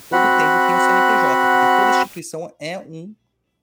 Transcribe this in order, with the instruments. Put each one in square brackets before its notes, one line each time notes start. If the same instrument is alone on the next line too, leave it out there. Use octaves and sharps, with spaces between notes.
[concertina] C4 F#4 F#5 B5 F#6